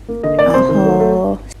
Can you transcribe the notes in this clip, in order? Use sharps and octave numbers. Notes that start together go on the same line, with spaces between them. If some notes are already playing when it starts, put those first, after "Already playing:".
A#3
D3 D#5
A#3 D5
C3 C5
D#3
A3
A3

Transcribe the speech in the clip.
然后